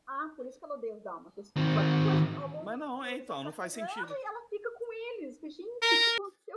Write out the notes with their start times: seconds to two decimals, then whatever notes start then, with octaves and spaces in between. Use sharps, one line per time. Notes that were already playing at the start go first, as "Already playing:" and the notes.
1.57 D#3 C4
5.82 A#4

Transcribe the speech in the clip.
Ah, por isso que ela odeia os dálmatas. Só que depois, ao longo Mas não, é então, não faz sentido. E ela fica com eles. Gente, o que aconteceu?